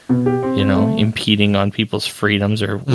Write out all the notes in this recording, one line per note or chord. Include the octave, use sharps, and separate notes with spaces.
B2
G4
C4
C4
A3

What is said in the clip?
you know impeding on people's freedoms or mm-hmm.